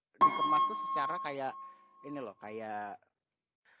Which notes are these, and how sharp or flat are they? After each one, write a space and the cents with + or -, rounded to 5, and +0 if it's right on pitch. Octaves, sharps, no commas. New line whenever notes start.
C#6 -45